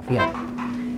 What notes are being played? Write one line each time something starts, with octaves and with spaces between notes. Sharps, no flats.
E4 C5